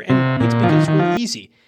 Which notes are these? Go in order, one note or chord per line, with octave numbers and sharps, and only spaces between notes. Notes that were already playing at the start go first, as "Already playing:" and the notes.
C3
A#2
F3
D#3
D#3
F3